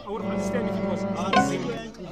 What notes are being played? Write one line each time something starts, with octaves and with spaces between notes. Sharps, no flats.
A2 F#3 G3
C#3 C#4 C5 F#5